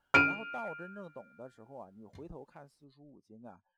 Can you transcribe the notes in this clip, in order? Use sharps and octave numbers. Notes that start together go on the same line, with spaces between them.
F6 D7 D#7